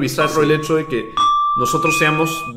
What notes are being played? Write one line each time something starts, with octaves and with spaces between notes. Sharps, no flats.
C#6
D6
D#7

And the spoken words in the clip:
bizarro el hecho de que nosotros seamos